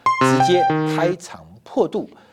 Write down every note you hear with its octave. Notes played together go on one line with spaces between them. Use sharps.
C6
C3
G5
D#3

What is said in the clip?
直接开肠破肚，